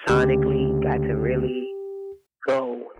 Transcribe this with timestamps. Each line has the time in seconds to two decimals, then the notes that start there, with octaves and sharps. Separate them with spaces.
0.09 D2 C#3 G4